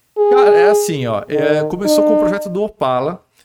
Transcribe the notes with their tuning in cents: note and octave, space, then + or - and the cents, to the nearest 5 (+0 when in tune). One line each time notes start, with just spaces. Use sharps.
G#4 -10
D#3 -25
D#4 -45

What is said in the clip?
Cara, é assim, ó. é, começou com o projeto do Opala.